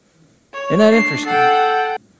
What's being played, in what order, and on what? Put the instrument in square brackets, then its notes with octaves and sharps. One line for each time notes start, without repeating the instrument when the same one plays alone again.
[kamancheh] C#5
[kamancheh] D4 [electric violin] C7
[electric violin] A4 G5 [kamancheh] F#5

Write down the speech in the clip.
Isn't that interesting?